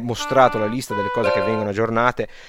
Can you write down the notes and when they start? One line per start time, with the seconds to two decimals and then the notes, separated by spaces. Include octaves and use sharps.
0.19 D4
0.91 B4
1.24 F4 C5 D5 A5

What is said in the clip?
mostrato la lista delle cose che vengono aggiornate,